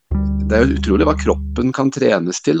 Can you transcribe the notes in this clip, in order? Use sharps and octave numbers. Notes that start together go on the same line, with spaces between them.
D2 G3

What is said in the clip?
det er jo utrolig hva kroppen kan trenes til.